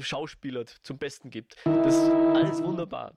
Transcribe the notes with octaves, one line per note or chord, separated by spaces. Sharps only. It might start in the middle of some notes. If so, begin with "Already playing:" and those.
D#3 E4